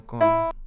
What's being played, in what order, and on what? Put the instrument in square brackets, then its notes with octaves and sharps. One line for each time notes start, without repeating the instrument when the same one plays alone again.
[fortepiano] E4